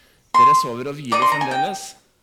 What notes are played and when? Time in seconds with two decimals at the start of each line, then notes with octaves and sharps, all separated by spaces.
0.34 C6
1.12 D#4 A#4 D5 D6
1.22 C6
1.32 A#5
1.41 G#5
1.51 G5